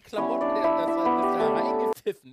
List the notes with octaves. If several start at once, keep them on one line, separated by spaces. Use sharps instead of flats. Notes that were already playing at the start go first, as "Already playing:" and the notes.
G3 B3 C#4 E4 C#5
D4 D5
E4 E5
E4 E5
B3 B4
G4
A3 A4
A3 C#4 E4